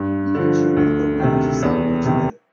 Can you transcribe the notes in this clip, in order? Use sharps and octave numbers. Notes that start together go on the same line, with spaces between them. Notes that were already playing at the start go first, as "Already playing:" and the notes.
Already playing: G2
D3 F3
D2
C3 D#3
E2
C3 D#3